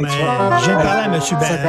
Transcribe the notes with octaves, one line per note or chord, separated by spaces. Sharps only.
C#6
B3
G3
F4
B4
D3
G5
C#3
C#3
A#3